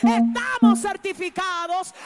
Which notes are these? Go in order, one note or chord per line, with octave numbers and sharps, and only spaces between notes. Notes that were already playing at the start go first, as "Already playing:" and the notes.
A#3
A#3